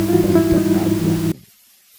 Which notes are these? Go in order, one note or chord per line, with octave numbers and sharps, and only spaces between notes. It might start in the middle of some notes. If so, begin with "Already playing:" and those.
Already playing: G#2 G3 D#4 E4
F4
E3 F#4
G#2 E4
G3 D#4
G#2
E3